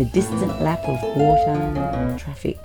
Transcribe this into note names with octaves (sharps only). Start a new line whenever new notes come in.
A2
E3
E5
G#5
A4
F5
F3
C#3
B2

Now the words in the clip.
a distant lap of water and traffic